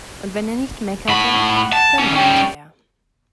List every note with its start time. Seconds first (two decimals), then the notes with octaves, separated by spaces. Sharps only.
1.08 A2 F#5 B5
1.73 A5
1.99 D3 C#4
2.16 G3 C#4 G5